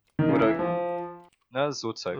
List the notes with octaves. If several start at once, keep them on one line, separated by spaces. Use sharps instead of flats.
D#3
C#3
E4
E3
F3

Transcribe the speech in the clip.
Oder ne, so Zeug.